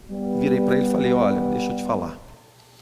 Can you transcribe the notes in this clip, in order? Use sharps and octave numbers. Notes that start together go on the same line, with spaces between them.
G3 B3